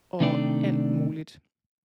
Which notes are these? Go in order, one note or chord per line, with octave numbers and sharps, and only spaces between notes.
C3 D#3 A3 D4 D5 G5